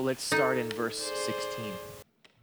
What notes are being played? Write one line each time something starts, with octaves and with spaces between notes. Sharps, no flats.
D#4 A4
G#4 C5 D5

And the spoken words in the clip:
let's start in verse 16.